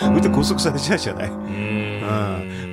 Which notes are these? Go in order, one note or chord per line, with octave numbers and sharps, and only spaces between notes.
G#1 F2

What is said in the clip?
それで拘束されちゃうじゃない？うん。